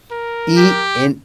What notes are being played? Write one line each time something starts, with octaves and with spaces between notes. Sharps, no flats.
A#4
G4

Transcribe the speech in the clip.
Y en